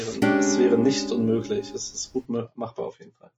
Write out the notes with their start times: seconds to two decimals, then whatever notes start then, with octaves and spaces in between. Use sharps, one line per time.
0.22 G#3 C#4 D4 G4